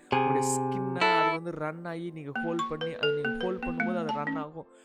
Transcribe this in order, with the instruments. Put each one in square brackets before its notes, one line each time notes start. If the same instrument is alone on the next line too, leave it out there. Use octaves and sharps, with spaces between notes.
[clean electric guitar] C3 [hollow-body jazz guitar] G#4
[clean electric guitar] E4 [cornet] A4
[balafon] A#3
C#6
B4
A4
A#3
B4
B3
A3
A5
C#4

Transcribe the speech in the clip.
உங்களுடைய ஸ்கின்னாக அது வந்து ரன் ஆகி நீங்கள் ஹோல்ட் பண்ணி அதை நீங்கள் ஹோல்ட் பண்ணும்போது அது ரன் ஆகும்.